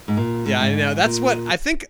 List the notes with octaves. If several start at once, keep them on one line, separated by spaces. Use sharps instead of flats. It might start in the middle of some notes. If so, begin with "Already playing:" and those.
G#2
A#2
G#2
G#2
A#2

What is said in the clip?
Yeah, I know. That's what I think.